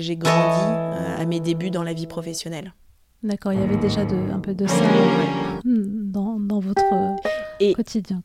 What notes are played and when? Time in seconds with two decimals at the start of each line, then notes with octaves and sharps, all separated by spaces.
0.25 E3 E4 A4 C#5 D#5
3.52 A1 D#2 G#2
4.67 D3 F3 G3 A#3 C#4 A#4
6.76 G4
7.25 D#5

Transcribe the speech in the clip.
j'ai grandi à mes débuts dans la vie professionnelle. D'accord, il y avait déjà de, un peu de ça euh, dans, dans, votre euh, et, quotidien.